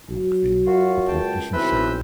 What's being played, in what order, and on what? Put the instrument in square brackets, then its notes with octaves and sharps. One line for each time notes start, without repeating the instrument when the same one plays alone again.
[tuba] F#3
[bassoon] F#2 [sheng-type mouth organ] F4 F#4
[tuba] C#2 [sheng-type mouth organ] G5 A5
[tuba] B1 [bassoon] E3 [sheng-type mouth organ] C4 E6 G6 [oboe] B4